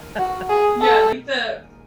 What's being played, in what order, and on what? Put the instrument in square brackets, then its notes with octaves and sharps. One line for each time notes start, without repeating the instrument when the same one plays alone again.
[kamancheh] F#4
G#4
A4